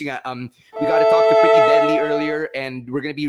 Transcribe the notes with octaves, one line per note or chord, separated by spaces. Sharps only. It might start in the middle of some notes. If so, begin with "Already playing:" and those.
A4 E5